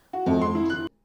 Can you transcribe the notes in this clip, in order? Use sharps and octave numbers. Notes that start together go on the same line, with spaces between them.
F#4
F2
C6
E4
F#6